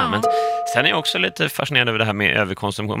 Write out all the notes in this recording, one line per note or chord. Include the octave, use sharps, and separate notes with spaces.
A4 F5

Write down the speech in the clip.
Ja. Men sen är jag också lite fascinerad över det här med överkonsumtion.